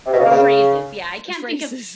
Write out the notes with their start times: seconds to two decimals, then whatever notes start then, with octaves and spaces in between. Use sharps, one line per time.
0.06 C3
0.12 B2
0.19 C#3
0.25 A#3
0.31 C#3